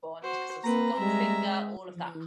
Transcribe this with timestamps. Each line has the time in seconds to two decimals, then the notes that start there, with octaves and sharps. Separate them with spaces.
0.22 F#4 C5
0.64 A#3 C4 B4 A#5
0.99 G3 G#3 E5